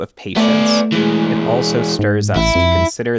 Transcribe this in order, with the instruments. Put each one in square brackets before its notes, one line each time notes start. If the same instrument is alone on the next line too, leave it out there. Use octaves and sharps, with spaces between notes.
[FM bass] A3 [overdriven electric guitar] B3 D5
[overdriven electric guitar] E3 G#3
[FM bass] G#2
[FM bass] A1 [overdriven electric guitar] E4
[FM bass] F2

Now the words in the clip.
of patience it also stirs us to consider